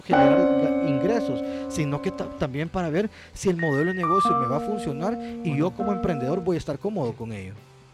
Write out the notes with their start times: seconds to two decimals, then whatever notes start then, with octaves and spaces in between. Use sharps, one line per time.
0.11 C4 C#4 D5 F#5
3.59 A#6
4.03 D6
4.25 A#3
5.80 A#3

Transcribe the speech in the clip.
generar ingresos, sino que también para ver si el modelo de negocio me va a funcionar y yo como emprendedor voy a estar cómodo con ello.